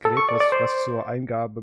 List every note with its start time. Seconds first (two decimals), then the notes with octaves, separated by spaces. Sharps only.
0.05 A4
0.17 C#6
0.29 D5
0.40 D5
0.52 C5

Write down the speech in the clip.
Gerät, was, was zur Eingabe